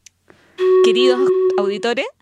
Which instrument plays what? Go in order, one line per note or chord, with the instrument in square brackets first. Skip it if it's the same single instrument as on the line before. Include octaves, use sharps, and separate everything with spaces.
[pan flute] F#4